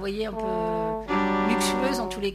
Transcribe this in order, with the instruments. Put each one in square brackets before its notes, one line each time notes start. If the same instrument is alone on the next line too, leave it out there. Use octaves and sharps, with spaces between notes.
[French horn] A3
[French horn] F#3 [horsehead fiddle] G3 D4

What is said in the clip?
voyez, un peu luxueuse en tous les